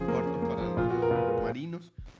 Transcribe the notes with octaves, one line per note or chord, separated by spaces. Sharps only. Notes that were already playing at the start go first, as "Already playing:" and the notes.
Already playing: C#3 F3 G#4
A#3
C#4
A#3
F3
A#2 F4
F#4
B3
A#4
A#2 B4
G#3 A#4